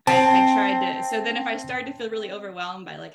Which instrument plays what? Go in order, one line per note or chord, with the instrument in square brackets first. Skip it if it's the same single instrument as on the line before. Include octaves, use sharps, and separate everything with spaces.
[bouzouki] C4 [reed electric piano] A5